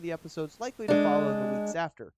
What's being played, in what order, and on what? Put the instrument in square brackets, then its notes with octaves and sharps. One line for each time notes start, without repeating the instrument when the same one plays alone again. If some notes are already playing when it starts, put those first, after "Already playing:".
[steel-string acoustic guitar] G#3 D4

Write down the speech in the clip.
the episodes likely to follow in the weeks after.